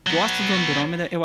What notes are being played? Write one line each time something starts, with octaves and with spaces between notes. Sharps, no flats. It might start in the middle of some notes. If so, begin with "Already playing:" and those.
F#3 B3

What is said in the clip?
gosto do Andrômeda, eu